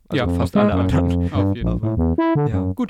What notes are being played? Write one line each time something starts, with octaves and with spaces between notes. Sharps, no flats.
F2
G#3
F#2
F2
G2
A#1
A2
E2
E4
D3
F#2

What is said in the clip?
Also Ja, fast alle Fall. anderen. auf jeden Aber Fall. Ja, Gut.